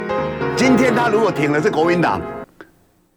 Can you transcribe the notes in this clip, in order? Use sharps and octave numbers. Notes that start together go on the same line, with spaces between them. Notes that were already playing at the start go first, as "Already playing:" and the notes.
Already playing: F3 G#3 F#4 A#4
G#4 C5
D#2
C#3 F#4 A#4
A#4
D#2 F4 G#4
D#2 D#4 F#4
C#3
C2 F4 G#4
A#2
C2 G#4 C5
F#3
G#4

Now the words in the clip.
今天他如果挺的是国民党，